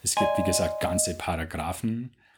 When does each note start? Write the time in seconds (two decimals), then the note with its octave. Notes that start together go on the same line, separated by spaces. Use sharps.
0.17 D5 D#5 G#5 C6